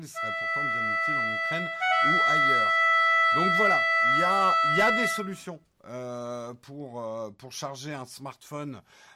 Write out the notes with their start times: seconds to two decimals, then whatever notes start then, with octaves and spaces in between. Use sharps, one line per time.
0.15 E5
1.81 F#5
1.91 E5